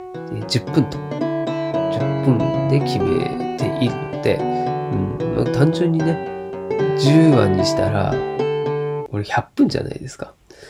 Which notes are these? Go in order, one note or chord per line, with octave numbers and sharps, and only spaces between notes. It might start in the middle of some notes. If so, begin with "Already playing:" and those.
Already playing: F#4
E3
F#2
D3
D3
D4
D3 E4
D3 E4
F#2 E4
C#3 E4
E2
E4
C#3
E2 F#4
G4
E2
F#4
E2
F#4
D3 E4
D3 G4
D3 D4
E2 F#4
D3
E2
E3
E3
F#2
F#2 G4
F#2
F#2
A4
D3 G4
D2 E4
D3 F#4
D3 E4
D2
D3 G4
D3 A4
D3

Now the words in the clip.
え10分と。10分で決めているので、うん、まあ、単純にね、10話にしたら、これ100分じゃないですか。